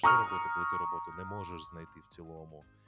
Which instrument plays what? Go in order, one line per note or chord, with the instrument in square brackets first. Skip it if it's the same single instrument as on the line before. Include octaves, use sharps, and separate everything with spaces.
[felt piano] A#5 C#6 D#6 F6